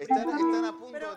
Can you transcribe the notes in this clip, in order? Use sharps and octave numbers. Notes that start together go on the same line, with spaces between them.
C4
A#3
E4
D4
E4